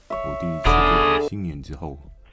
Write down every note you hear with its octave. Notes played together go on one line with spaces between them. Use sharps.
C#5 E5
E1 D3 G#4 D5 B5 D#6